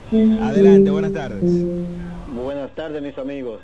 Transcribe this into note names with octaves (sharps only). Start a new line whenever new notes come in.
A3
G3
F3